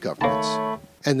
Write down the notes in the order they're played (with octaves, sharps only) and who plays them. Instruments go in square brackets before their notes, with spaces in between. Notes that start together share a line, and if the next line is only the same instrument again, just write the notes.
[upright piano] D#3 C#5 [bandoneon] A3 [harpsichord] A#3 A5 [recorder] B5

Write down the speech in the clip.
governments, and